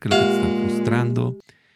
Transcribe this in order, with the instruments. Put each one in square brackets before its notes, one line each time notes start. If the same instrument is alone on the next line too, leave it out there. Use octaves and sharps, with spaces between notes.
[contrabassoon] A#2 [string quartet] G#3 [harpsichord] F#4 F5 [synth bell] G4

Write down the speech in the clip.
¿Qué es lo que te está frustrando?